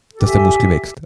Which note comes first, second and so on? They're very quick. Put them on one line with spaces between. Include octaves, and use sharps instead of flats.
A4 G4 G#5 E5